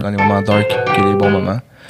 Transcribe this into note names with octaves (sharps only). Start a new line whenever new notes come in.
A4
C5
B2
G4
G#3